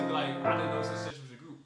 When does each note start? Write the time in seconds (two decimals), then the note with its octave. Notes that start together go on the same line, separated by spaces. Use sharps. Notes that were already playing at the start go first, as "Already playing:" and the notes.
Already playing: C#3 F3 D#4 D#5
0.44 A2 F3 E4 E5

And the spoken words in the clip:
be like, I didn't know such such was a group.